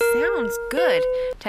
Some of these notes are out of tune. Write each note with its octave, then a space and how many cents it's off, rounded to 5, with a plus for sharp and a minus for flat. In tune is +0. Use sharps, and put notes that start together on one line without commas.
A#4 +10
B4 +45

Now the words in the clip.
sounds good to